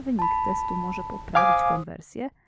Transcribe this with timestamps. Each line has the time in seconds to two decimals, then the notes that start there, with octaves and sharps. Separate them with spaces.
0.19 A5 B5
1.35 C5 F5 G#5 D6 D#6